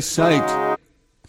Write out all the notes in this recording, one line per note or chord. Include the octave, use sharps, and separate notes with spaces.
C#3 G#3 D#4 F#4